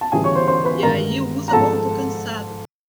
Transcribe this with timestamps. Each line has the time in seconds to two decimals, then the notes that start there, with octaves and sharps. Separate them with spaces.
0.01 A5
0.12 D2 C#3 E3 G3 G#4 G#5
0.24 C#5 C#6
0.35 C5 C6
0.48 C5 C6
0.65 B4 B5
0.82 G2 D#3 G#3 A#4 A#5
1.48 A#5
1.52 G#2 F3 G#3 A4 A5